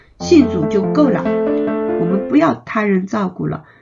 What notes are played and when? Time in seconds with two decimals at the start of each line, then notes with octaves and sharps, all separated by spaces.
0.20 F2
0.41 A3
0.63 A3
0.83 F3
1.04 C4
1.25 A3
1.47 D4
1.67 A3
1.89 F4
2.09 C4